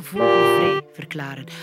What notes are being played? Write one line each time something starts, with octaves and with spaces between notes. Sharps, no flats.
A#2 G4